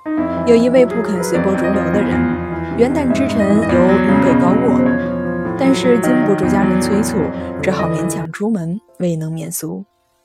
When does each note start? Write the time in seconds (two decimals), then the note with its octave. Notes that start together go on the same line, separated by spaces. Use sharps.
0.06 D#4
0.17 F2 E4
0.37 E3
0.56 F2
0.76 F#3 E4
0.90 G#4
0.95 F#3
1.06 A#4
1.15 F#3 B4
1.34 F2 D5
1.54 F2
1.64 D#5
1.74 F3
1.93 E2
2.12 E2
2.32 E2
2.52 E3
2.71 C3
2.91 F2
3.10 G#2 E5
3.29 G#2
3.40 D#5
3.50 E3
3.62 D#5
3.69 E2 D5
3.88 F#3
4.08 C#3
4.27 B2
4.48 F#3
4.66 E2
4.78 C5
4.86 F3 C#5
5.05 F3
5.25 F3
5.45 A2
5.64 F#3
5.84 F#3
6.04 D#3
6.23 D#3
6.43 E2
6.62 F#3 D5
6.81 A2
7.01 F#3
7.20 F2
7.40 F3
7.59 D3
7.72 D5
7.79 E3 D#5
7.98 E3